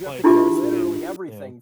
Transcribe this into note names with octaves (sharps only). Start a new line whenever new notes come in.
D4 E4 F4 G4 G#4 E5